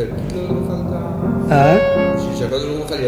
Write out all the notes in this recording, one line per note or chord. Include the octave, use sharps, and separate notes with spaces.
G1
F2 C3 G3 A#3
G1
F2 C3 G3 A#3
G2 C#5
F3 G#3 C#4